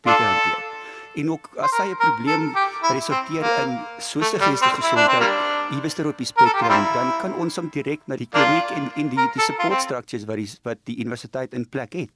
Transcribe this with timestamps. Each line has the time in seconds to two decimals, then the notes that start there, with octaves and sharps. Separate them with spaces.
0.07 D4 F4 A4
1.63 C5
1.72 A#4
2.00 A#4
2.27 A4
2.55 G4
2.83 E4
3.11 C4
3.39 A#3
4.21 A3
4.41 G3
4.62 C4
4.83 E4
4.96 D4
5.08 C4
5.20 G3 A#3 D4
6.37 A#4
6.45 A4
6.53 G4
6.62 F4
6.69 G3 C4 E4
8.34 A#3 D4 F4
9.17 A#4
9.38 A4
9.59 F4
9.70 C4